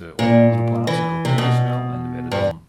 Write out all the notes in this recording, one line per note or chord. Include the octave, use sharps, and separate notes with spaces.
A#2
E3
C3
B2
G2